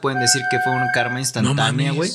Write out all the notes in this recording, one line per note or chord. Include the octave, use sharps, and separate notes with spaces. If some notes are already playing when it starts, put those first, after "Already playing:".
F#5 G6